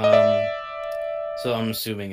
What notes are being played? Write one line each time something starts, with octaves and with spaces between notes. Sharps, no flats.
D#5
D5 E5